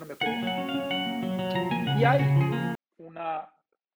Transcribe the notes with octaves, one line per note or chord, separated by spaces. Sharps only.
F#5
A#3 G#5
F#3 F#5
C#4
F5
C#4
F#3 F#5
A#3
F#3
F#3
F3 A#5
A#3 G#5
C#3 F#5
C#3 G#4
C#3 F#4
F3 G#4
A#3